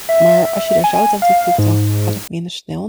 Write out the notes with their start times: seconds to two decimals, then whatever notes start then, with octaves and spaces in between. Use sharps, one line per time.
0.09 E5
0.84 G#5
1.22 F5
1.58 G#2